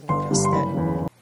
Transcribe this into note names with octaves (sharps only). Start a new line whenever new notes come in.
G1 C6
G2 D3 G3
C6
F#1 B5
E2 C#3